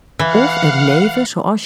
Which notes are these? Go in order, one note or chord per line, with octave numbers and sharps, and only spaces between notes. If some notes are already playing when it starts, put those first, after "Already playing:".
E3 F5 F#5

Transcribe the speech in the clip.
of het leven zoals